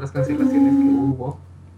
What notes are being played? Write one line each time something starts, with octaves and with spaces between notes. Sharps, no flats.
C5
D4
C4
C#4